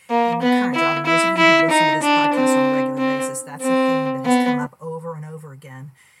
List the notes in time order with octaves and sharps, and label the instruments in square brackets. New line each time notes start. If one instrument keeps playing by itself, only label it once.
[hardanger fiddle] A#3
B3
E4
E4
E4
D#4
D4
C4
C4
C4
B3